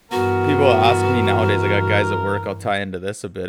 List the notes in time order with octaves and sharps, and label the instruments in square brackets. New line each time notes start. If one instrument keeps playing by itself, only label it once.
[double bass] G2 E3 [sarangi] B3 [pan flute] F#4 [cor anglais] A#4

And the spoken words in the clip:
people ask me nowadays. I got guys at work. I'll tie into this a bit.